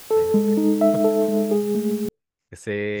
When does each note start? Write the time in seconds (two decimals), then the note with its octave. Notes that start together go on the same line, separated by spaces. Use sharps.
0.11 A4
0.34 G#3
0.57 D#4
0.81 E5
1.04 A4
1.28 G#3
1.51 G#4
1.75 A3